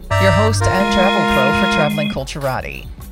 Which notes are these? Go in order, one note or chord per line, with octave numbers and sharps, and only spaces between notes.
G2 D5 E5 A#5
F4 A#4
G#3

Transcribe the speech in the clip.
your host and travel pro for Traveling Culturati.